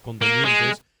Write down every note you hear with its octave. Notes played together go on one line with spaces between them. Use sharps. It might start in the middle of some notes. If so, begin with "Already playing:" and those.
A#3
G#3